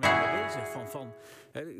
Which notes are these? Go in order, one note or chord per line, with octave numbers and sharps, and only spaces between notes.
E4 F#4 G#4